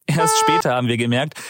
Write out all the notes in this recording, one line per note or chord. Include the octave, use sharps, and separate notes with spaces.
A4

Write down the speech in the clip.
Erst später haben wir gemerkt,